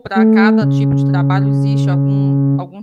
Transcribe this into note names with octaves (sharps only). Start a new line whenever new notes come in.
A3
C#3